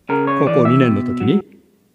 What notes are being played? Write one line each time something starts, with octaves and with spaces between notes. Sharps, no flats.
C#3 A#4
C#5
E3 D5
E5
B2
F#3